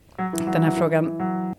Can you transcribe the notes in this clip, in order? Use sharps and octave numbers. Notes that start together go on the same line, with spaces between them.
F#3
E3
F#3
E3
F#3
E3
E3
F#3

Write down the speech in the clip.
den här frågan